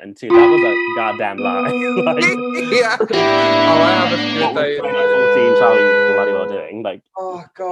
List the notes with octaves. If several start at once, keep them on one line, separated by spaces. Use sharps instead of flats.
F4 G5 B5 D#6
B3 D#6
A2 A#3 B3 D4 E4 G4
G#2 A4 B4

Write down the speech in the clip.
And two, that was a goddamn lie. like, yeah. Oh, I have like, a few of those. 2014 Charlie bloody well doing? Like, Oh god.